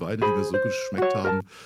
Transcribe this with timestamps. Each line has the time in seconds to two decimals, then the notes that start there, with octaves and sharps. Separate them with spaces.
0.22 G#4 C5 B5
0.54 C5
0.98 F#4 C#5
1.24 A#4 A5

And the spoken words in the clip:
Weine, die mir so geschmeckt haben,